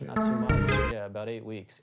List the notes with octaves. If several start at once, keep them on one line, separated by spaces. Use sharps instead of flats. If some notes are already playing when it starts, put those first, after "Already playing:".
A3
C2 G2 D3 A#4
G#4 C5